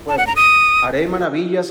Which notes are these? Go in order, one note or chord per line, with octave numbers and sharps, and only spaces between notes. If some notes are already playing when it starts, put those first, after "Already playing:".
A5
F#5
A#5
D#6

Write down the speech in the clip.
pueblo, haré maravillas